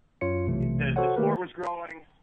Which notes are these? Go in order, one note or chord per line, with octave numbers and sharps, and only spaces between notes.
F#2 F4 C#5 C#7
B1 C3 E3 A3
F#4 A4 C5 C#5 F#5
D#3 A3 A#3 G4 A#4 B4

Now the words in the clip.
the the sport was growing,